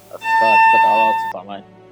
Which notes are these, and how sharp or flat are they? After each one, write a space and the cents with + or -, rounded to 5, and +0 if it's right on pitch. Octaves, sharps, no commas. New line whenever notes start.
A5 +30